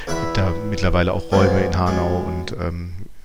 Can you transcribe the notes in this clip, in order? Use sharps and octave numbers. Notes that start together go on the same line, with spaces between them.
E2 B4 E5 B5
F2 B2 G#3 D4
F#2 G#3